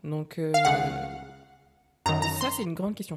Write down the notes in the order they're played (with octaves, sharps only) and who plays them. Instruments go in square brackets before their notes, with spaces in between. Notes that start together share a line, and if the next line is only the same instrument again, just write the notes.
[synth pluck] F5
C#2 C#3 F#5
F#2 A#5
D#3
A#5
C6